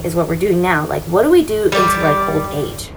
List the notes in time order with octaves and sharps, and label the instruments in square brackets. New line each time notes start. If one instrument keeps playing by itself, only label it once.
[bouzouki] G3 D5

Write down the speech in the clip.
is what we're doing now, like, what do we do into like old age,